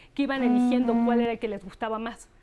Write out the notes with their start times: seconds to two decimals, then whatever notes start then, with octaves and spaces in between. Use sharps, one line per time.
0.36 B3
0.84 A#3